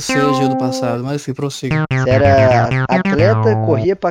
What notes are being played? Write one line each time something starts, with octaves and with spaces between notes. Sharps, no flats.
C4
D#3
C3
A2
G2
A2
A#2
C3
F#3
G3
A2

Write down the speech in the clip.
seja eu do passado, mas enfim, prossiga. Você era atleta, corria pra